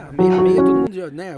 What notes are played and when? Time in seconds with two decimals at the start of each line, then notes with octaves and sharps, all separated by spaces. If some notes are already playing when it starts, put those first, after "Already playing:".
0.19 F#3
0.38 F#4
0.58 C#4